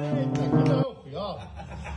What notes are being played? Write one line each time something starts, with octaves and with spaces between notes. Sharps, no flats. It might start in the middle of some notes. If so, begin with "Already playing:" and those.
Already playing: D3
C3
D3
C3 D#3